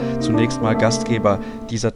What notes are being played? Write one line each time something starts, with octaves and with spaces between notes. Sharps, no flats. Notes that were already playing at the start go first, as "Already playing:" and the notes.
Already playing: C3 A#3 C4
D#4
D4
C4
A#3
A3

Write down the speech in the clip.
zunächst mal Gastgeber dieser